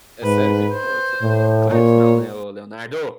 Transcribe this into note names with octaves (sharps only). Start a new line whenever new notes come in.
G#2 B4
C5
A2
A#2 C#5